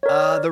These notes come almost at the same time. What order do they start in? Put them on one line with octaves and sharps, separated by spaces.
C#5 A#4 D5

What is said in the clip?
Uh, the